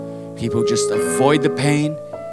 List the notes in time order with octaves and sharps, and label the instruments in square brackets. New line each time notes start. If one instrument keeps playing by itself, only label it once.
[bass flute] G#4
[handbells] B3 D5 G6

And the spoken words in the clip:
people just avoid the pain